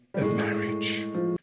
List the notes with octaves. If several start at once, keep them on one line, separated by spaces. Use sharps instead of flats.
G3
A2 G#3
A2
F3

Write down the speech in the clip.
of marriage.